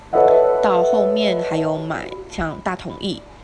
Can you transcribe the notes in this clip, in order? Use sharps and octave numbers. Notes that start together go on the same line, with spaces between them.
A4 B4 C#5 D#5 E5 F#5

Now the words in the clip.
到后面还有买像大统益